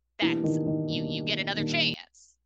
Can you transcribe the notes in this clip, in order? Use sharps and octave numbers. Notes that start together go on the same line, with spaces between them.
B2 E3 G3 A#3 D4 G4
D#3
D#3
B2 G3 A#3 D4 G4
A#2 D#3 G3 A#3 D4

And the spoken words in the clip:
that's you you get another chance.